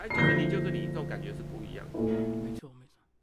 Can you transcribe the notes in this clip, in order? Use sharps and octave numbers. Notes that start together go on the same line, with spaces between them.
C7
D3 F3 A#3 E4 G6 A#6
A#2 A3 E4